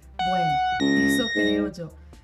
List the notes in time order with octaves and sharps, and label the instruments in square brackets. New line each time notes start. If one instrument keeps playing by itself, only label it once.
[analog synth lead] F#5
[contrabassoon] C#2 [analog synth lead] A#6
[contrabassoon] G#2